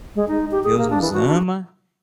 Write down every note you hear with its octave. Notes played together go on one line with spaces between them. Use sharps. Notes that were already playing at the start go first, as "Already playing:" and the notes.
G#3
D#4
G4
G#4
A#3
D4
E3
F#4
D4